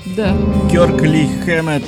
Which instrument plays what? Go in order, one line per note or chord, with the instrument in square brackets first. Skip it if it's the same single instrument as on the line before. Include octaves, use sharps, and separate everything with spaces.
[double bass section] F1 D#2 G3 G#3 C4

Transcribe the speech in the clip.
Да. Керкли Хэммет,